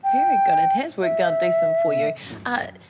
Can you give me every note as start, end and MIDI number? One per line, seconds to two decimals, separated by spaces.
0.04 0.76 79
1.02 2.10 76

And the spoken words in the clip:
Very good. It has worked out decent for you. Uh,